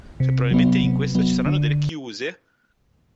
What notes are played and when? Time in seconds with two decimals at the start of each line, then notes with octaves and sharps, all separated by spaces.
0.20 C3
0.51 F#3 B3
0.83 C3
1.15 F#3 B3
1.46 D3